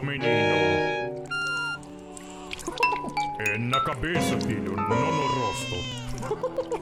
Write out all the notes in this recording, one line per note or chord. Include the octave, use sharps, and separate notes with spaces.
D#3 F#4 A#4 D5 G#5
F6
B5
G#5
D#7
E6
F#2 C3 G#3 B4 F5
A5 D#6 E6
C4 A#4 D5 B5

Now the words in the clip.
menino. É na cabeça, filho, não no rosto.